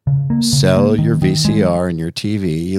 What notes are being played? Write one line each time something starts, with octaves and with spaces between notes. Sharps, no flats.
C#3
A#3
C#3
A#3
D#3
D#3
G#3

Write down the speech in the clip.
sell your VCR and your TV.